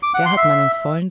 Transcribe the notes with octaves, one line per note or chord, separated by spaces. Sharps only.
D6
F#5
C6
E5